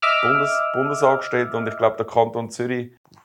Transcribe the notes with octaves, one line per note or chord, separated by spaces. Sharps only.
D#5 E5 D6 E6 F6